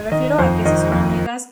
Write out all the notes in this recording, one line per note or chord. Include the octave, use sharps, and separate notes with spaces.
D#3 D#5
F2 C5
D#3 D#5
F2